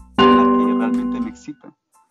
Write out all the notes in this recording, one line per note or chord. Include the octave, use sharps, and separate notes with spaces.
G3 B3 C6 F#6 F7